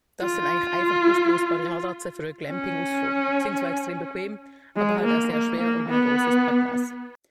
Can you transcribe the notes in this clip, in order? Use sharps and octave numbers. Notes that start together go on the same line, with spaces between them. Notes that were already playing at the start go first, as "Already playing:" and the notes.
F4
C#4
G#3
A#3
A#3
A#3
B3